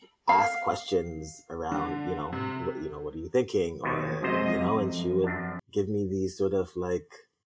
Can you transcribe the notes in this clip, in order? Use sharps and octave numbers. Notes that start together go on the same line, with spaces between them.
F5
D3
C3
D#2 B2 D#3
F#2 C3 F#3 G#3 C5 D#5
F2
F#2 D4